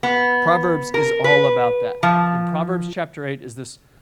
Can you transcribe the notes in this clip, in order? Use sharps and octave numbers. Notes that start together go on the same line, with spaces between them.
B3
A#4
B4
F3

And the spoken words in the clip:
Proverbs is all about that. And Proverbs chapter 8 is this